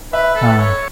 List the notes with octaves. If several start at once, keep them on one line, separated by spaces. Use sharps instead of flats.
B4 E5
A4
C#5